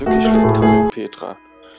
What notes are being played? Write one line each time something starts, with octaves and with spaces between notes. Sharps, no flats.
A3 F#4
A3
G#4
A2
A3 G#4